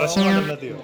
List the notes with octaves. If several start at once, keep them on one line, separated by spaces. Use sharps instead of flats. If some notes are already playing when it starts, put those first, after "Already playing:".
G3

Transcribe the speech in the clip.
Oración contemplativa.